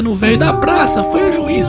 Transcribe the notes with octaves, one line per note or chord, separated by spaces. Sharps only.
F#4
G4
D#4
D4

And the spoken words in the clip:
no velho da praça foi o juiz